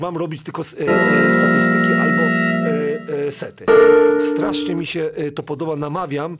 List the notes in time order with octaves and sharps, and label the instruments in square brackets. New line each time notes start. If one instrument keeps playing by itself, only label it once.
[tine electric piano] F3 G3 A#3 [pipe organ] E5 F6 A#6
[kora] D4 A4 A#4